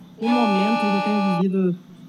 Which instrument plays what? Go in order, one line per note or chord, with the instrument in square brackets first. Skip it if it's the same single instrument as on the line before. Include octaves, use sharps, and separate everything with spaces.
[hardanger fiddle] D4 G#5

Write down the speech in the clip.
o momento que eu tenho vivido